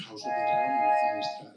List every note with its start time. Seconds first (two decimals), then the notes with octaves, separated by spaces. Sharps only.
0.22 D#5 F5 G#5